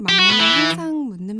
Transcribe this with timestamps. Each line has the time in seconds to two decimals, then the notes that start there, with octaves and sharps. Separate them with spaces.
0.09 G4
0.19 F#4
0.30 B3
0.40 E3